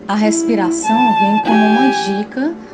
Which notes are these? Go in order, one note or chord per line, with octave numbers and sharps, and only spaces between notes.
E4
A5
G4 G#5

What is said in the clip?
A respiração vem como uma dica